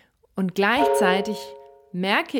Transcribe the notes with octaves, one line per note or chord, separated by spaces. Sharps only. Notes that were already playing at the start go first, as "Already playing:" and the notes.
G#4 A4 C#5 F5 A#5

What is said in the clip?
Und gleichzeitig merke